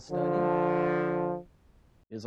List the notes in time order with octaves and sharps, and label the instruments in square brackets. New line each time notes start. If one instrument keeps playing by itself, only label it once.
[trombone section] D3 F3